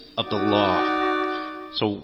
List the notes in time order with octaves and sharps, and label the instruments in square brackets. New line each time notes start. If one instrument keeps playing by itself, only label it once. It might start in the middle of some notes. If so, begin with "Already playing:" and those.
[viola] D#4 D5 [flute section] F#4